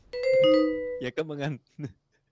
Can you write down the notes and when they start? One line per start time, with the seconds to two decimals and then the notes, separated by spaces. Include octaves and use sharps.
0.13 B4
0.23 C5
0.34 C5
0.44 D#4
0.54 B4